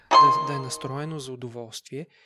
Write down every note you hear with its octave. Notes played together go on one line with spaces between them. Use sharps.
D#3 G#4 C6